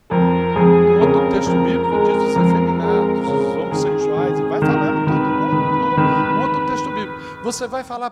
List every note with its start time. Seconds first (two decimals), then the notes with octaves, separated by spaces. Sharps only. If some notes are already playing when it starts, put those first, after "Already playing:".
0.11 F2 A#4
0.56 F2 G#4
1.01 C#3 A#4
1.46 F2 A#4
1.92 G#3
2.36 F2
2.82 G#3 A#4
3.27 C#3 A#4
3.72 D#3 G#4
4.17 D#3
4.62 D#3 A#4
5.07 D#3 B4
5.52 D#3
5.97 D#3